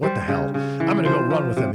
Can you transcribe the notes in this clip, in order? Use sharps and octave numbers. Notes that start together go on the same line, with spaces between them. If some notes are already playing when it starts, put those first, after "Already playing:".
G3 C5
C#3
C#3
E3
F3 C5
F3
C3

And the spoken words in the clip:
What the hell? I'm going to go run with them.